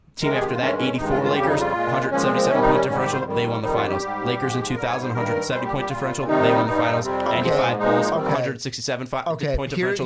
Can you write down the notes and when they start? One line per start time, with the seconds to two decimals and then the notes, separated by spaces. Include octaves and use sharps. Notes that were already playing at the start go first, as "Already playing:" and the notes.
0.21 C3 D#3 G#3 A#4
0.34 G#4
0.41 G4
0.47 F4
0.59 G2 D#3 G#3 C#4
0.78 C#4
0.97 G2 D#3 G#3 D#4
1.10 F4
1.23 F4
1.35 F2 C#3 G3 G4
1.42 C#4
1.48 D#4
1.60 F4
1.73 A#2 G#3
2.11 A#2 F3 G#3 C#4
2.24 C4
2.36 C4
2.49 C3 D#3 G3 C#4
2.62 D#4
2.74 C#4
2.86 G#2 D#3 G3 C#4
2.99 G4
3.12 C5
3.24 F2 D#3 G3
3.62 F2 D#3 G3 D#4
3.75 F4
3.88 G4
4.00 G#2 G3
4.38 G#2 F3 G#3
4.76 G#2 G3 A#4
4.89 C#5
5.02 C5
5.14 G2 D#3 G3 A#4
5.51 A#2 G3 C5
5.64 G4
5.77 G4
5.89 A#2 G3 F4
6.27 C3 D#3 G3 D#4
6.65 G2 G3 D#4
7.03 F2 C3 G3 C4
7.41 G#2 F3 G#3
7.79 A#2 F3 G#3 D#4
8.16 C3 D#3 G3 C4